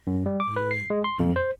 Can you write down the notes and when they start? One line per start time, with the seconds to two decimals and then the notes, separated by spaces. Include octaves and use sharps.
0.07 F#2
0.26 G3
0.40 D6
0.56 B4
0.71 C7
0.90 G#3
1.04 C6
1.20 F2
1.36 C5